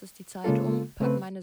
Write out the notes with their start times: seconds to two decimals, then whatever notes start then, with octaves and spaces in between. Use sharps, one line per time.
0.44 C#3 G#3 A#3 F4 A4
1.00 C#3 A3 C4 B4